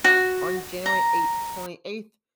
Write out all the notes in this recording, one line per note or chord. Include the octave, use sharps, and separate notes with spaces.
F#4
A#5